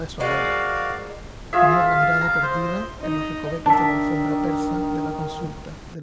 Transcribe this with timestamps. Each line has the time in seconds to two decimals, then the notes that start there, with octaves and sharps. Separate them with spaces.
0.20 F3 G#3 A#3 F#4 D5 F5
1.53 F4 G#4 E5
1.89 F5
2.21 A#5
2.43 C5
3.01 D#4
3.66 D#3 D4 E5 A5